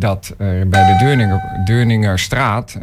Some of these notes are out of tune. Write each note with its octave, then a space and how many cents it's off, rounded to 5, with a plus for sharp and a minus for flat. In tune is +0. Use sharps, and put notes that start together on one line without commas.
G5 -40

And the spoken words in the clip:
dat er bij de Deurninger, Deurningerstraat